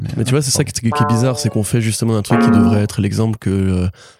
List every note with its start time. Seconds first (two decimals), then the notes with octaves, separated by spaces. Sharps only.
0.92 D3
1.47 C#5
2.30 F2 C#3 A#3